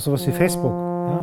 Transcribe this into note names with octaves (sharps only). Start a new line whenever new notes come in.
F3